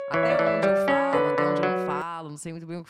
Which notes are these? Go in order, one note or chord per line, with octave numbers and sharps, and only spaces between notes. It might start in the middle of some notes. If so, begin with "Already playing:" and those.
Already playing: C#5
E3 C#5
E5
D5
E3
E5
G3 D5
C#4 C#5
D3 B4
D3
F#3